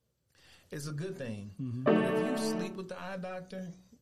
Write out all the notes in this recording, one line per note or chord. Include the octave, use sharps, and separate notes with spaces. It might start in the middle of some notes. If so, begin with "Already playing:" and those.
D#3 F#3 A3 D5